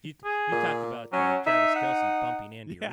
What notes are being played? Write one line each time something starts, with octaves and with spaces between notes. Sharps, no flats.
G#4
A#2
F#3 C#4
D#4 E5
F#5